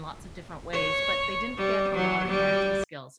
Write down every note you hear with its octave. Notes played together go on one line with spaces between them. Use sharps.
C#5
G3
F#3
G3